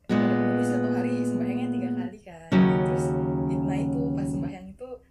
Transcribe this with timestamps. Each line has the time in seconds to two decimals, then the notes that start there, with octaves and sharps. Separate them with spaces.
0.09 A#2 G#3 B3
2.52 D#2 C#3 F#3 C#4